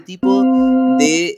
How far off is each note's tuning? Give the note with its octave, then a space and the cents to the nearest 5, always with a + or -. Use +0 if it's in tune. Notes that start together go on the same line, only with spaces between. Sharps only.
C4 -20 F5 +0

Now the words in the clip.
tipo de